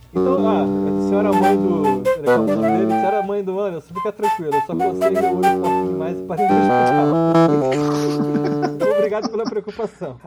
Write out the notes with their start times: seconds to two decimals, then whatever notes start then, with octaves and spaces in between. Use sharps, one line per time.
0.15 F#2
0.37 G2
1.33 A5
1.42 G5
1.84 A5
2.05 C5
2.27 B2 B4
2.37 A2
2.47 G2 D5
2.55 A2
2.62 E5
2.69 F#5
2.90 G5
3.96 C6
4.23 A5
4.52 A5
4.72 E2
4.80 F#2 F#5
5.01 E5
5.15 E5
5.22 F#5
5.43 G5
5.64 A5
6.38 F#5
6.49 G2 G5
6.69 B2
6.92 D3
7.12 E3
7.34 E3
7.48 D3
7.62 C3
7.74 D3
8.80 C5
8.91 D5